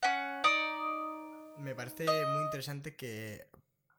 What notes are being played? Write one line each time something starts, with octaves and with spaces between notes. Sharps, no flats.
C#4 F#5
D#4 D5 D#6
D#5